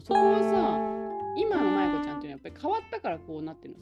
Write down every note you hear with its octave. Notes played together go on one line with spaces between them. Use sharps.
A3 G4 G#5
D4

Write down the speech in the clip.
そこはさ今の舞子ちゃんっていうのはやっぱり変わったからこうなってるの？